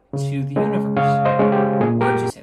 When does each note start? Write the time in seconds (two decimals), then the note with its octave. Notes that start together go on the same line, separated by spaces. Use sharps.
0.13 C#3
0.56 G#3 C#4
0.97 C#3 C#5 F5
1.25 C5 D#5
1.39 G#3 C#4
1.52 G4
1.80 A#2 G#4
2.01 G4 A#4